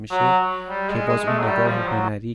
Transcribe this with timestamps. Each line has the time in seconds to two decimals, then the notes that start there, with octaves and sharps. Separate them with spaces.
0.10 F#3
0.69 G3
0.88 G#3
1.08 G#3
1.27 A3
1.39 F#3
1.47 G3
1.66 F3
1.87 F#3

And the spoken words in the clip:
میشه که باز اون نگاه هنری